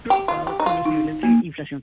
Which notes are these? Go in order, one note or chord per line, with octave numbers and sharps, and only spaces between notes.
G4
F4
G4
D#4
F4
D#4
A#3